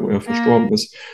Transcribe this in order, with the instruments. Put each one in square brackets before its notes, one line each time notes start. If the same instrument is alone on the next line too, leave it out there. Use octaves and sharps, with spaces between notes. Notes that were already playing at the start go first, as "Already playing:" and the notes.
[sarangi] A#3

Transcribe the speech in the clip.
wo er verstorben ist,